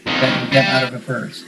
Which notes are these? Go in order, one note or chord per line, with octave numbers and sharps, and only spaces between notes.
F2 D#3
G3